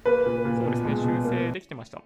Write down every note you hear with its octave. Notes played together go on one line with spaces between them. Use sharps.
A#3 B4
A#2
A#2
B2
G#3
B2
A#3